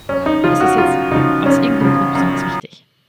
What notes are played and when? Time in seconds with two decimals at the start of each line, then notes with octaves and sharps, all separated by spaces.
0.09 F#2 C#4
0.26 D#4
0.44 C#3 F3 F4
0.61 F#4
0.77 F#2 F4
1.11 C#3 F3 D#4
1.46 F#2 C#4
1.81 C#3 F3
2.15 F#2